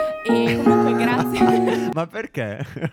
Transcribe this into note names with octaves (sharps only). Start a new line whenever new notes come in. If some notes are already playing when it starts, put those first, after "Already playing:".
Already playing: D#5
A#2 A#4
A#2 G#4
B2
A#2 F#4